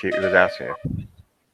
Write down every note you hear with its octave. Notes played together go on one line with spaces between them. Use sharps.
D#5
D5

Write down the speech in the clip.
He, he was asking you.